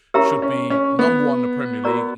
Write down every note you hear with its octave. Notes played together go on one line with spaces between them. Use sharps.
C#4 E4 G4 A#4 E5 A#5
C#4
C#4
B3
F#4 A#4 D5 A#5 C#6